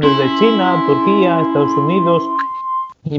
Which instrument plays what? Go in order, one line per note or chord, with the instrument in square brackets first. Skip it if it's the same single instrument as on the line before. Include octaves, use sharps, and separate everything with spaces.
[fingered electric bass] C#4 [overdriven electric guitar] E4 [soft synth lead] C6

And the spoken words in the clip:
desde China, Turquía, Estados Unidos y